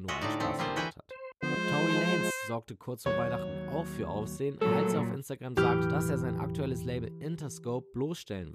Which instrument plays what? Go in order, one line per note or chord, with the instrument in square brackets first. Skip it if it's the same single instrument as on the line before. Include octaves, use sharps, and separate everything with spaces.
[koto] G#3 F4 F#4 D#5 E5
A2 D3 D#4 D5
D3 A3 C4
G3 A#3 F4 G#4 C5
E3 F#4 B4 G5 G#5
[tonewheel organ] C5
[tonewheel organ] D3 F3 B3 [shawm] C5
[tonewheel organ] F3 G#3
[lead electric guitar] D#2 F#3 [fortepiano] C#5
[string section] A#2 F#3 [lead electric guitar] G#3 A3 [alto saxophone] A4
[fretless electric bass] E1 A2 F#3 [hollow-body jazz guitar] E3 [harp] G4 F6 G6